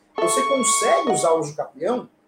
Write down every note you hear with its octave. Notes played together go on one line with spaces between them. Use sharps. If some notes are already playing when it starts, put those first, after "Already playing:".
A4 E5 C#6
D#5 F#5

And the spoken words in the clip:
você consegue usar o uso capião,